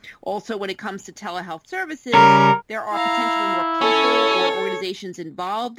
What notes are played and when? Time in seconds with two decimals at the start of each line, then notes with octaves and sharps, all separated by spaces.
2.13 C#3 G3 C#4 A#4
2.93 E4 F5 A#5
3.81 C#4 A4 C#5